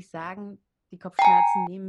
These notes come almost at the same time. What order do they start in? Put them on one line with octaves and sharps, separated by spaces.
G5 A#5 G#5